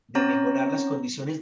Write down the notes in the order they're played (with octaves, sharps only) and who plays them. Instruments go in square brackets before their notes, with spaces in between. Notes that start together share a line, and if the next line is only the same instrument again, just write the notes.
[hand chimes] C4 C#4 C#5 A#5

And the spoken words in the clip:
de mejorar las condiciones